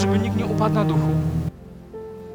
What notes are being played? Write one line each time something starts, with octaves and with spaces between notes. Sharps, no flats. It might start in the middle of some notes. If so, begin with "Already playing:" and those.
Already playing: G2 G3
D#3
E2 B2